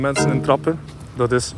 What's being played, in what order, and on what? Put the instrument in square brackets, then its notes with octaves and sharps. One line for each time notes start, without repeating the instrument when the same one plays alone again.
[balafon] D3 A3 D#4 G4 A4 D#5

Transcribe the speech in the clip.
mensen in trappen. Dat is